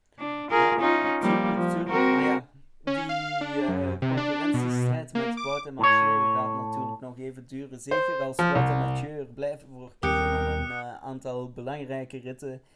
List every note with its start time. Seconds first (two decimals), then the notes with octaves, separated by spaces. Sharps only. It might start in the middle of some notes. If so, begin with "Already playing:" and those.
0.19 D4
0.51 F4 G#4 A#4
0.80 C#4 D#4 F4
1.21 F3 G3 A#3
1.54 F3
1.88 C4 F#4 A#4
2.87 C#4
3.09 F5
3.41 D4
3.68 F#2
4.02 C3
4.17 D4
4.54 B2
5.15 A#3
5.37 D6
5.79 A2 C#5
7.91 C5
8.39 F3
8.55 C2
10.03 D#2 G3 C4 G4 A#4 D#6 F#6 C#7